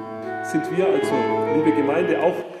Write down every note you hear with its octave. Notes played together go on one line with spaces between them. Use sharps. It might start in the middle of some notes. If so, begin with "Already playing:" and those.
Already playing: A2
F#4
F#4
G4
G#4
A2
A4
A2 A4
A#4
A4
A4
G#4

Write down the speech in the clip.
Sind wir also, liebe Gemeinde, auch